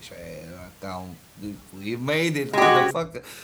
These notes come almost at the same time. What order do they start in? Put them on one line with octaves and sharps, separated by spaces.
G#3 G4 F#4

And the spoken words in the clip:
Și aia era ca un he made it, motherfucker.